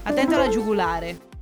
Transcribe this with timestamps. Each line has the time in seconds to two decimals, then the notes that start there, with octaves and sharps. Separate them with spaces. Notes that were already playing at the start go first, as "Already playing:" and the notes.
0.09 D4
0.18 C4
0.28 E4
0.37 C5
0.46 A4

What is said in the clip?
attento alla giugulare.